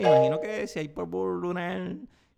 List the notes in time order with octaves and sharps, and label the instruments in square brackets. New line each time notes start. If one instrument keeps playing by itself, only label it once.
[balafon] A#4 D5 D#5 F#5 G#5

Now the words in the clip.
Imagino que si hay polvo lunar